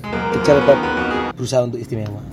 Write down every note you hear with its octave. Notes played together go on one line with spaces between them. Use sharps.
G#3
F#2 A#3
A#3
F3 C#4
B3
B3
D#3 A#3
B3
F2 F#4
G#4